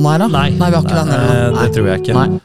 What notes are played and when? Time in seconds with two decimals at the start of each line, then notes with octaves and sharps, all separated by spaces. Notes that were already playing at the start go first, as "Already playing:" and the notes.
Already playing: F#4
0.32 F#2 D#3 F#3
1.22 F#2 D#3 A3 G4
1.51 A4
1.81 F#4
2.10 G2 D#3 F#3 A3 F#4